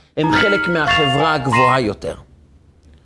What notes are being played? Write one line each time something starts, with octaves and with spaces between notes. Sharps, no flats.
D#4 A#5
F6 B6 C#7 F#7
F5 C#6 A6 C7 E7 F7
G#5
A#5 C6 A#6 C7 D#7 E7